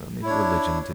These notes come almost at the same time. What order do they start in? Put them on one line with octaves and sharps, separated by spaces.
E4 C#5 D4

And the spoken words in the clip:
don't need a religion to